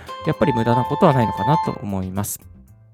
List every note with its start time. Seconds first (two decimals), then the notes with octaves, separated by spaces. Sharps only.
0.08 C5
0.25 C6
0.41 A5
0.57 A5
0.72 C5
0.90 A5
1.05 A5
1.21 C5
1.37 A5
1.53 C6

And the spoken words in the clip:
やっぱり無駄なことはないのかなと思います。